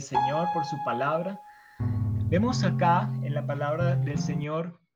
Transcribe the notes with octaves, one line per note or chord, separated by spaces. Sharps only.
G#5
F1 G#2 B2
C3 A3
C3
D#3 F3 B3 C4